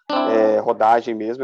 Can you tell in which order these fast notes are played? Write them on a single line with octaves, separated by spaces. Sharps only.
D4 C4 E4